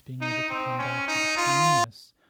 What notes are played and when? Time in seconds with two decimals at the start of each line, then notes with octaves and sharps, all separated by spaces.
0.21 D#4
0.50 C4
0.79 C#4
1.08 D#4
1.37 F4